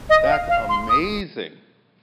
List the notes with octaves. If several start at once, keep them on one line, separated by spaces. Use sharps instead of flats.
D#5
F5
F5
C6
D#6